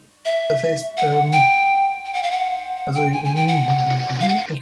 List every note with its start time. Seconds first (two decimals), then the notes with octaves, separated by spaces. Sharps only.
0.25 E5
0.97 F#5
1.33 G5
2.05 G5
2.14 F#5
2.23 F5
2.31 F#5
2.77 F#5
2.94 G5
3.13 G#5
3.25 G#5
3.36 G5
3.48 F#5
4.21 F5
4.28 F#5